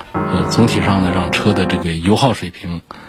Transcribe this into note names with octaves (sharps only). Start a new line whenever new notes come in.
F#2 D#3 G#3
G#1
F#2 D#3 G#3
B1
B2 G3 C4 F4
B1
B2 G3 C4 F4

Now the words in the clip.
呃总体上呢让车的这个油耗水平